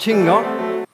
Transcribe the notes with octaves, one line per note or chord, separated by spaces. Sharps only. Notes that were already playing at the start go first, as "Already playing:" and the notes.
E3 G3
A3
G3 B3
A3 C4
F#3 A3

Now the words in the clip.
tynga.